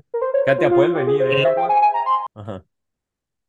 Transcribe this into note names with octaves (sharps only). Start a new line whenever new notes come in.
A#4
C5
C#5
C5
F4
F4
G4
G#4
C5
C5
E5
G5
G#5
G#5
A#5
C6